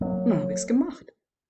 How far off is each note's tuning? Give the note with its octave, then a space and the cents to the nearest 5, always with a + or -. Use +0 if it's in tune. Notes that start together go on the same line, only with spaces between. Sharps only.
F#3 -15 A#3 -40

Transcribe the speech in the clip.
Und dann habe ich's gemacht.